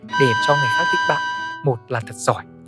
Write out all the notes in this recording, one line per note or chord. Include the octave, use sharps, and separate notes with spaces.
B5 G6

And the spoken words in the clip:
để cho người khác thích bạn, một là thật giỏi,